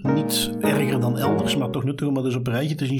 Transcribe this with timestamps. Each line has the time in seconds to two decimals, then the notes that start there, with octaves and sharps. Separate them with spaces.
0.05 A#2 G#3 D#4 A#4
0.63 A#2 G#3 D#4 A#4
1.23 G#2 G#3 F#4 A#4 C#5
1.38 A#2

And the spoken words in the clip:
Niet erger dan elders, maar toch nuttig om dat eens op een rijtje te zien